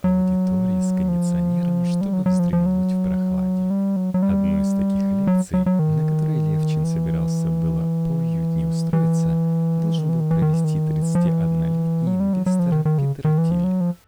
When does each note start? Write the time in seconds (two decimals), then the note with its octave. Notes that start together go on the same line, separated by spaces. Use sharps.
0.04 F#3
1.08 F3
2.01 G3
2.13 F#3
2.26 F#3
2.39 F3
2.53 F3
2.66 F#3
3.70 G3
3.96 F#3
4.14 F#3
4.23 G3
5.27 F#3
5.54 F#3
5.66 F#3
5.79 D#3
6.84 E3
8.93 E3
9.98 D#3
10.09 E3
10.20 D#3
10.31 E3
10.42 D#3
10.53 E3
10.64 D#3
11.02 E3
11.15 F3
11.27 E3
12.07 F#3
12.20 G3
12.33 F#3
12.46 F#3
12.59 F3
12.72 D#3
12.85 D#3
12.98 C#3
13.25 D#3
13.38 E3
13.51 F3
13.64 F#3
13.81 F3